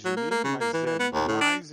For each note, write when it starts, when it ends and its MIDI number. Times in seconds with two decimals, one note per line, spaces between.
0.05 0.15 54
0.17 0.31 58
0.31 0.43 58
0.44 0.55 49
0.60 0.72 58
0.74 0.85 52
0.86 0.96 52
0.99 1.08 59
1.13 1.24 39
1.28 1.37 45
1.41 1.56 62